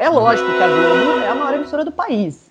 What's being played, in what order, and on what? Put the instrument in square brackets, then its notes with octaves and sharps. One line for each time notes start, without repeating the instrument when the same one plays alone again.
[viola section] C4 F#4 B4 E5 A#5